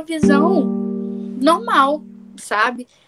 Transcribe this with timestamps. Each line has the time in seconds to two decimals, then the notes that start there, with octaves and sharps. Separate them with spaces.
0.23 G3 A#3 G4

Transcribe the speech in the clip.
visão normal, sabe?